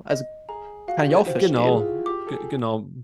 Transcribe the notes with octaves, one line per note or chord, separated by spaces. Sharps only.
D#5
G#4 A#5
F#4 F5
G4
F#4
F4 C5
E4
G#4
F4
G4 D6
A4
G#4